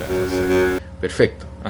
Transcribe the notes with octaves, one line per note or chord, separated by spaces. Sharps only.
F#2
F#2
F#2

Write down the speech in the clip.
Entonces, perfecto.